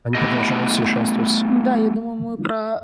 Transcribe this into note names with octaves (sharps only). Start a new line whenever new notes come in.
A3 B3 E4 G4 A4 D#5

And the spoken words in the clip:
они продолжают совершенствоваться. Ну да, я думаю, мы про